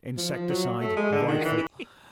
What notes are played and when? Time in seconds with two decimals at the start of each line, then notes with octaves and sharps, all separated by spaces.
0.18 F3
0.33 F3
0.49 F#3
0.81 A3
0.97 G#3
1.12 D3
1.28 D#3
1.45 E3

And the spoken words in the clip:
insecticide rifle.